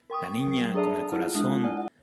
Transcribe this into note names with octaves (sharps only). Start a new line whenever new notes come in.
A#4 G5 C#6 D#6
F#3 C7
D4 G#4 A4 D5 E5 A5
E4 F4
G#3 D4 F4
E4 D5 F#5 G#5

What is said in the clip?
la niña con el corazón